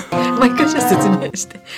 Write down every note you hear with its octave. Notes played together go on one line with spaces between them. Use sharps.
F3 B3
D#4 F5
B3
C#3 C4 D#4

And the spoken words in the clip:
毎回じゃあ説明して